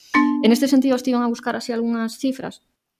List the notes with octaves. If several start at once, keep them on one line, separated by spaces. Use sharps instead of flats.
B3 D4 C6 A6